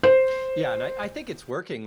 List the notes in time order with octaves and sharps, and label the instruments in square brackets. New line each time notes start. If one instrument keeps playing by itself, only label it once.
[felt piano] C5